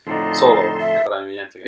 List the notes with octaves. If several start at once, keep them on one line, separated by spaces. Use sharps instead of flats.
F2 A2 D3 D#4 A4 A5 C6
E5